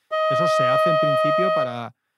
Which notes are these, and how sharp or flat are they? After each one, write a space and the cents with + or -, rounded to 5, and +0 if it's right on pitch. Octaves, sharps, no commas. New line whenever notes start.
D#5 +15